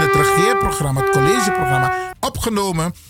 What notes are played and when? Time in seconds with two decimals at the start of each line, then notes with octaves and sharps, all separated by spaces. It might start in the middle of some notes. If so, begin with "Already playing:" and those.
Already playing: G4
0.98 G4
1.34 F#4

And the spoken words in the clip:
het regeerprogramma, het collegeprogramma, opgenomen